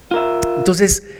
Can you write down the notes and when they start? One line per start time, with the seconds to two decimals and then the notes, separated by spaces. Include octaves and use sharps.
0.11 F4
0.14 A#4
0.16 E5